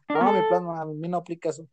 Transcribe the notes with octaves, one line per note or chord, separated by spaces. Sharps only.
D4
A#4
B3
A4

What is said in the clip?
No, mi plan, a mí no aplica eso.